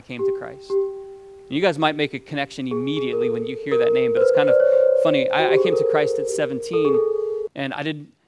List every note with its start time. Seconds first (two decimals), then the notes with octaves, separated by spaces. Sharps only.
0.19 G4
0.70 G4
2.71 G#4
2.97 G#4
3.13 A#4
3.21 A4
3.72 A#4
4.17 C5
4.22 B4
4.35 C5
4.48 C5 D5
4.60 C#5
4.73 C5
5.39 F#4
5.48 G4
5.57 G#4
5.64 A4
5.73 A#4
6.73 A4
6.85 G#4
6.94 A4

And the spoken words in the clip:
came to Christ. And you guys might make a connection immediately when you hear that name, but it's kind of funny. I, I came to Christ at 17, and I, didn't,